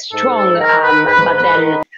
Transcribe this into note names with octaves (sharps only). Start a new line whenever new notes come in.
G#2 A4
A4
D#3 A#4
B4
G#2 B4
B4
D#3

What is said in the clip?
strong, um, but then